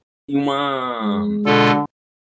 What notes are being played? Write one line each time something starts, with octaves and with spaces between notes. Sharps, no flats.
G#3
B2 D3 F4 A4